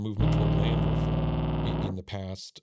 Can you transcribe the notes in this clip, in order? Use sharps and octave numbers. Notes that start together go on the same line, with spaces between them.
A#1 D#3